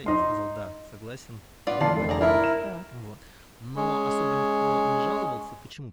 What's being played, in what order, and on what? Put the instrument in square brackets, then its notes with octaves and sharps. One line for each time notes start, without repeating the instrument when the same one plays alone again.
[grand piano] D#4 C6
[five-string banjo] B3 F4 D5
[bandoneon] F2 F3 F4 [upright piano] E3 A5 C7 [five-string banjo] D5
[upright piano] F1 [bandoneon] A4
[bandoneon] D3 [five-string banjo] G#4 D5 A#5
[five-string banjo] D4 F4 E5 [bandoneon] E4 A#4
[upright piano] E7
[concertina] G#3 C#4